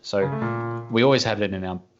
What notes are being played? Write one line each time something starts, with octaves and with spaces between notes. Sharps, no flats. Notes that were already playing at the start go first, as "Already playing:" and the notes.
C#3
A3
A#2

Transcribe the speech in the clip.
So we always had it in our